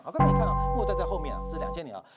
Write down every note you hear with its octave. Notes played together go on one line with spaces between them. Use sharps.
G1 C#3 F#3 B4 G5 C6